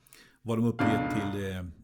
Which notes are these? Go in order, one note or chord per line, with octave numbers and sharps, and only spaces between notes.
F1 C#2 B2 D4 F5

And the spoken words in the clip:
Vad de uppger till, eh,